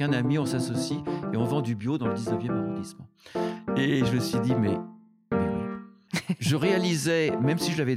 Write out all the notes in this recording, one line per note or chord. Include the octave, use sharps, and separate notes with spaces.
D3
D3
C3 E3
F3
C3 E3
C3 E3
D3
D3 F3
E3 G3
F3 A3
G3 A#3
F3 A3
E3 G3
F3 A3
G3 A#3
G3 A#3
E3 G3
G3 A#3
F3 A3
F3 A3
G3 A#3
F3 A3
F3 A3
F3 A3
D3 F3